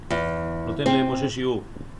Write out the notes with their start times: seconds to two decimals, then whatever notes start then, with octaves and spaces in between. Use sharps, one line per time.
0.10 E2
0.86 C4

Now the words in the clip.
נותן למשה שיעור.